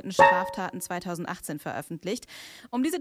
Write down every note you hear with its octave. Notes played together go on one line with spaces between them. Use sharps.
C#5 A5 A#5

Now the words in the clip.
Straftaten 2018 veröffentlicht. Um diese